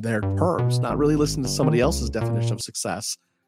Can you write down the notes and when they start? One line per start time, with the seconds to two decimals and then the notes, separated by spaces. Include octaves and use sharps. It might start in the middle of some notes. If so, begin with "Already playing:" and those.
0.22 G2
0.58 B2
0.90 G#1
1.44 G1
1.63 D#3
1.82 C#2
2.21 A#2